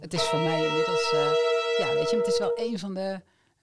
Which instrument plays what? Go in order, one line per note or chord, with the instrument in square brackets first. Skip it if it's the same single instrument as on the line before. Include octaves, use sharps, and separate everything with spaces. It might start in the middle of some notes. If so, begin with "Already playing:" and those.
[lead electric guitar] A#4 [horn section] E5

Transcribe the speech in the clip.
Het is voor mij inmiddels, ja, weet je, het is wel een van de